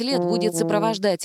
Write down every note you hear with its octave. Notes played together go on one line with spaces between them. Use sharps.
F3
E3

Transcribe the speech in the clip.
лет будет сопровождать